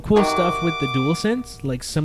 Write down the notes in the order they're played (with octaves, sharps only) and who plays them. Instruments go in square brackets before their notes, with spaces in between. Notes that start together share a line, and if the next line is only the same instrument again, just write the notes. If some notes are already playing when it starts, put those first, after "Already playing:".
[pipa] C3 D#3 F#4 [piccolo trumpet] D6